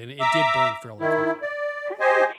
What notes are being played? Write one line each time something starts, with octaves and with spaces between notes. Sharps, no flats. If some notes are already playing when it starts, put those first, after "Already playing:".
E5 A#5 D6 E6
D#3 E4
D5
G4 C5 D#5 G#5